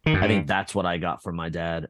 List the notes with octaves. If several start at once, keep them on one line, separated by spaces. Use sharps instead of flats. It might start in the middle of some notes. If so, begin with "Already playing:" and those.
D#3
F#2
G2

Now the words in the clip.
I think that's what I got from my dad.